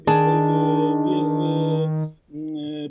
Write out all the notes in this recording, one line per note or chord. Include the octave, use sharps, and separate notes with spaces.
D#3 D4 G#4 A5